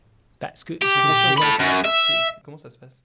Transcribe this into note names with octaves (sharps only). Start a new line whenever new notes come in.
G4
A4 B5
F#2
E5